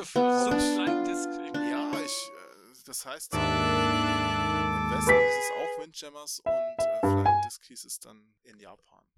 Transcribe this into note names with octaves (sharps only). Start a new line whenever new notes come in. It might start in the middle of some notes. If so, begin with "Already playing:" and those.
B3
D4
F4
D4
C#5
D#2 G#2 D#3 D4 A4 E5 D6 F#6
G#4 B4 B6
E5
E5
G2
G#5